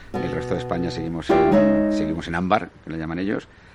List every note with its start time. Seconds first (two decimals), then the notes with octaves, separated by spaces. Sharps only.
0.14 B2 B3
1.29 A3 E4 F4 G4 D5 E5
1.51 G#3 D#4 C#5 D#5 E5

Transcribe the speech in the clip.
El resto de España seguimos en seguimos en ámbar que le llaman ellos